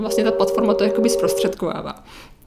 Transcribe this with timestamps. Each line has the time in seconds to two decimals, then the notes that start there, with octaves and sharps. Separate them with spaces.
0.06 G4 A#4 C#5